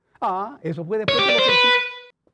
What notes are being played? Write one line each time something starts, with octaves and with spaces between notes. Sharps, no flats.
C#5
G4
D5
C5
B4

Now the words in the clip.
Ah, eso fue después de la ofensiva